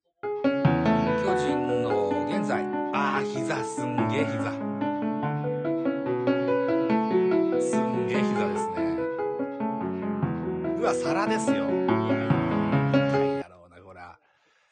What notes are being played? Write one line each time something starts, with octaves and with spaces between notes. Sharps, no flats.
G#4
C#4
E2
A3
B4
F#4
D4
B3
G#4
D4
G#3
F#4
D4
G#3
G#4
E4
A4
D4
A2
C#4
C#4
G#3
D4
A3
D3
B3
E4
C#4
B2
C#4
B4
E4
A3
F#3
E4
B3
A3
F#3
G#3
G#4
A4
E4
B4
G#4
C#4
A3
F#2
G#3
E2
F#3
E4
B3
E4
A3
C#4
F#3
A2
C#4
E2
G#3
C#3
C#4
G#4